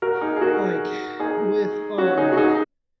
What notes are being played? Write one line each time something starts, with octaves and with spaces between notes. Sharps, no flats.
F#4 A#4
D#4 G#4
G#4
F#4 A#4
D#4 G#4
C#4 F#4
D#4 G#4
F#4
D#4 G#4